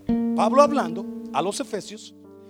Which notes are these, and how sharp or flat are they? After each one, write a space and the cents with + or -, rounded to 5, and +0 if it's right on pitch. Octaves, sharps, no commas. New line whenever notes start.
A#3 -5